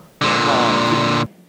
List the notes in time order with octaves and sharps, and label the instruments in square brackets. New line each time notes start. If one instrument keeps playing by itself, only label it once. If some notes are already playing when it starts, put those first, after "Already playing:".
[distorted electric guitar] A#2 D3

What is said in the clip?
容貌俊美。